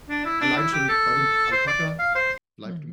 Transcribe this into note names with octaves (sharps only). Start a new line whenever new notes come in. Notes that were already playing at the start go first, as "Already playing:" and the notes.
D4
E4
D4
E4
G4
A4
C5
D5
F5
C5